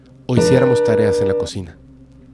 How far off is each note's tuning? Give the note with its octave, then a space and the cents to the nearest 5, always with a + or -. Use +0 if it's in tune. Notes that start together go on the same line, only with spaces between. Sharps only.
D4 +20 A#4 +45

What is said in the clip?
o hiciéramos tareas en la cocina.